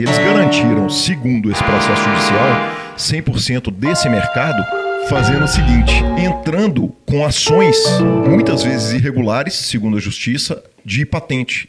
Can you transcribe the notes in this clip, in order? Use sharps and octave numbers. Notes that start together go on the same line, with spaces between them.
D3 F#3 A4 E5 A#5
D3 E3 G#3 A#3 F4 G4
D#5 F5 C6
G4 A4
F1 D#2 A2 E4 C5 F#5 F6
A#1 G2 D#3 G5
A#3 F#4 A4 C#5 G#5
A4
C3 F#3 B4 D5
A2 E3 E4
C#4 E4 C#5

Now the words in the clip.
E eles garantiram, segundo esse processo judicial, 100% desse mercado, fazendo o seguinte: entrando com ações, muitas vezes irregulares, segundo a justiça, de patente.